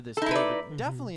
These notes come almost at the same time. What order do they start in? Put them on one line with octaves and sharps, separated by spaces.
A4 D#4 E4 B4 D5